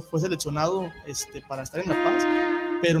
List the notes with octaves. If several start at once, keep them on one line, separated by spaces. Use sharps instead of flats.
D#4 F4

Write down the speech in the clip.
fue seleccionado este, para estar en La Paz, pero